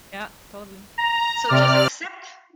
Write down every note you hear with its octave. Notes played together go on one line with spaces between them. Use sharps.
A#5
C3 D5 F6